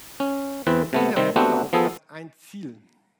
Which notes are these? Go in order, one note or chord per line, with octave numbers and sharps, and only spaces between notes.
C#4
E2 E3 C4 B4
C3 A3 B3
C3 D#3 G3 C4
A3 B3 C4 D4 F#4 G4
F3 B3 G#4 A4